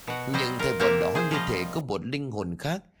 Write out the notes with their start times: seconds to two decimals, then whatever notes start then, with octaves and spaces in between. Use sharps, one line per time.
0.07 B2 F#4
0.33 F#3 G3 C5 D#5
0.59 F4 A#4
0.79 C3 A#3 G4 A4 A#4 E5
1.15 G#4 C5
1.31 F3 G3 F4 D#5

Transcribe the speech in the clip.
Nhưng thay vào đó như thể có một linh hồn khác